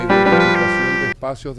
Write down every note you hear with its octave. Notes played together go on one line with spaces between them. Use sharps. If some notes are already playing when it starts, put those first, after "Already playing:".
Already playing: F3
G3 B4
G3 B4
F3
B4
G4